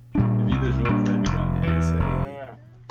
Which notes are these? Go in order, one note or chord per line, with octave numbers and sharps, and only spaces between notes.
A#2 G3 D4
C2
A#2 G3 D4
F1
E2 E3
F1